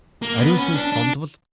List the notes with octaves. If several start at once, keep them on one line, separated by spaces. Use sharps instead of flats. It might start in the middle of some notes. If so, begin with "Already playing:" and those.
A#3
B3
C#4
D4
D4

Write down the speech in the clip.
ариун сүнс гомдвол